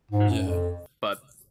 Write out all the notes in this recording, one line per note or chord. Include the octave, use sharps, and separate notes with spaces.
G#2
F#2
F2